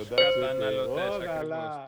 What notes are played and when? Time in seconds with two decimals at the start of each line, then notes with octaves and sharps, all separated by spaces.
0.18 C5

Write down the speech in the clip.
Τους καταναλωτές, ακριβώς.